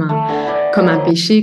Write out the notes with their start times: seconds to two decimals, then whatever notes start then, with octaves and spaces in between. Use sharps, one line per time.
0.09 A3
0.28 D3 E3 B3 G#4
0.46 B3 E4 B4 D5
0.77 A#3 G#4 C#5 G#5
0.92 F#4 C5 D#5 C6